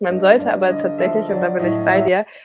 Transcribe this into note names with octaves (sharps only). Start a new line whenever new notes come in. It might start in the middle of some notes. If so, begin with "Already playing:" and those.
G2 D#5
G2 D5
D3 D#5
F3 E5
F#3 D5
D5
A2 D#5
F#3 E5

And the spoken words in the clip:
Man sollte aber tatsächlich, und da bin ich bei dir,